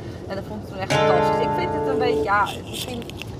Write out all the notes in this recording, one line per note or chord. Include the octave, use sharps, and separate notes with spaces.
D3 G#3 F4 A4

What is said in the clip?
En dat vond ik toen echt fantastisch. Ik vind het een beetje, ja, misschien